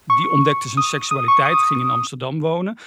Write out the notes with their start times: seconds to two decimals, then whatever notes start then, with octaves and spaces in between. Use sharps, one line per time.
0.10 C#6
0.77 D#6
1.11 D#6
1.28 C#6
1.45 D#6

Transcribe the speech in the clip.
Die ontdekte zijn seksualiteit, ging in Amsterdam wonen.